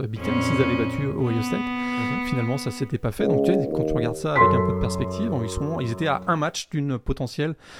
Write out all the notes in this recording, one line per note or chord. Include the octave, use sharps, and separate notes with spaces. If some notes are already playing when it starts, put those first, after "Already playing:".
F2 A#2 C#4
B3
C#2
D#2
F#2 A4 C6 B6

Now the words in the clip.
Big Ten s'ils avaient battu Ohio State. Mhm. Finalement, ça s'était pas fait. Donc tu sais, quand tu regardes ça avec un peu de perspective, ils sont, ils étaient à un match d'une potentielle